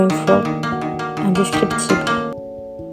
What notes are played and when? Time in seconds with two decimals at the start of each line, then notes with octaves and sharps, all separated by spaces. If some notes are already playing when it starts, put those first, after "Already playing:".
Already playing: A#3
0.10 D#3
0.27 A#3
0.45 D#3
0.63 A#3
0.81 D#3
0.99 A#3
1.17 D#3
1.35 A#3
1.53 D#3 G4
1.71 A#3
1.89 D#3 F4
2.07 A#3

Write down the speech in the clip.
une fois, indescriptible.